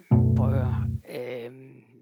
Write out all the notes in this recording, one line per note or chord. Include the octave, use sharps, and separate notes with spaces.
D1 F#2 B2 A3